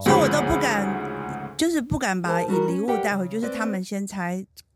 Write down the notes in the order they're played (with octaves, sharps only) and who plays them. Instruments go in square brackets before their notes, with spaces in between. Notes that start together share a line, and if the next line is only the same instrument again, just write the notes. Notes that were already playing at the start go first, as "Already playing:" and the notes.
[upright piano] D2 G#2 C#3 F3 B5
[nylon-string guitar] G#4 A#4 C5 A5
G3 F#4 G#4 A#4
C#4
G4 A#4 B4 D5 F#5 G5
C#3
C4 B4 D5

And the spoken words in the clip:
所以我都不敢，就是不敢把以礼物带回去，就是他们先拆。